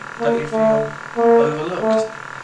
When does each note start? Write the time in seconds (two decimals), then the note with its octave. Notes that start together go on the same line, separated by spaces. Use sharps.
0.20 A#3
0.52 A3
1.17 A#3
1.81 A3